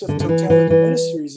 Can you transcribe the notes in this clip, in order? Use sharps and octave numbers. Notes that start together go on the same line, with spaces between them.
D3
D3
E3
E3
E3